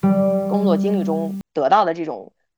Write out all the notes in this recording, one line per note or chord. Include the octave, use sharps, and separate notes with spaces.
G3